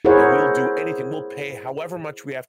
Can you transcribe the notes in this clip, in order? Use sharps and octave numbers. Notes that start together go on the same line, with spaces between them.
E4 G#4 A#4 C5 C#5 F#5